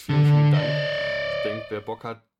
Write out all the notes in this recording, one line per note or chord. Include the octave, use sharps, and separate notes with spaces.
D3
D5 D#5